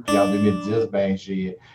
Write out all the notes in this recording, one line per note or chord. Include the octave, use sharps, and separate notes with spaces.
D4